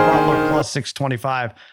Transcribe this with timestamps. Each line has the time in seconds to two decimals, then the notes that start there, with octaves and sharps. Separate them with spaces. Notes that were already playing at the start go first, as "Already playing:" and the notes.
Already playing: D#3 A#3 G#4 A#4 C5
0.13 D#3
0.32 D#3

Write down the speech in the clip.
Butler plus six twenty five.